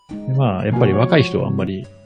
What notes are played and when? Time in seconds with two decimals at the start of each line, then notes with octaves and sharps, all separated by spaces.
0.11 G#3 D#4
0.72 B2 F3 A#3 F#4 G#5
0.94 C#5
1.38 C3 E3